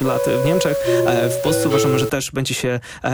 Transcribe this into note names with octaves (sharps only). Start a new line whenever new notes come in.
B4 C#5
B2 F4
A2 B4
A4